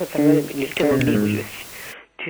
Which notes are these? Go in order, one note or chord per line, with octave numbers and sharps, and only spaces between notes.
D3
D3
C3
B2
A#2
G#2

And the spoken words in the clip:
a tardar en venirte conmigo. Yo decía, yo